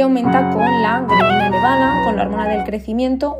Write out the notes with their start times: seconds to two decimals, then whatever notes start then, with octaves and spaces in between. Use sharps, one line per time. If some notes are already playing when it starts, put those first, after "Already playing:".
Already playing: F#3
0.23 F#2 C#3 F#3 F#5
0.58 G#5
0.67 A#5
1.09 E2 B2 F#3 B5
1.21 E5
1.30 F#5
1.40 G#5
1.51 A#5
1.93 F#3 C#4 F#4 B4
2.36 A#5
2.45 G#5
2.54 F#5